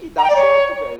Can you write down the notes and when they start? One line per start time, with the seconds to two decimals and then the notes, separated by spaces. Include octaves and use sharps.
0.18 A#5
0.24 G5
0.29 D5
0.35 C#5